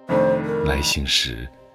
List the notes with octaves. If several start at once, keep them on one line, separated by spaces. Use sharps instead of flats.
F1 F2 D#3 A3 D4 C5
A#4